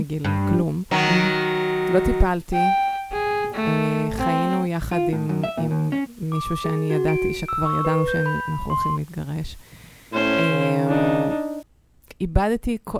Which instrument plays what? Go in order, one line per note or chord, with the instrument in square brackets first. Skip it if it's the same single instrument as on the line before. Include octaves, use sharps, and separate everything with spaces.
[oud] G2
[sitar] D#3 F#3
[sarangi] G5
G#4
A3
C4
[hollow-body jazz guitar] F4
A2
F#2
E5
A#2
D#2
C#4
[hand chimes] D6
G#4
F#4
D7
E6
C#6
B4
G6
B5
C6
[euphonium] A2 [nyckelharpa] C#4 C5
[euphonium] C#3
[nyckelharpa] D4 D#4